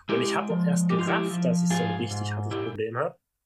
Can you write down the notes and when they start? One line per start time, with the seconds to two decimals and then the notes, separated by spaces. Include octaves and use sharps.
0.09 G#3 E4 G4
0.50 F3
0.90 G#3 G4
0.99 F4
1.07 E4 G4
1.31 F3
1.70 G#2 F4 G#4
2.11 G#2
2.51 A#2 E4 G4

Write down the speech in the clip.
Und ich habe auch erst gerafft, dass ich so ein richtig hartes Problem habe,